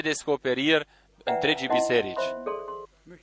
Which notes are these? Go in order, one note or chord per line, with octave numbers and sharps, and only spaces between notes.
B4 D5 E5 F#5 G5 A#5
D#4 E4 D#5 F#5 A5 C6
C5 E5 B5 C6
G#4 A4 D5 C6
C6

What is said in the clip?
descoperiri întregii biserici